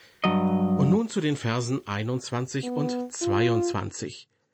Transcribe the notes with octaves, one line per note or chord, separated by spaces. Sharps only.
G2 C#3 F#3 D#5
B3
F4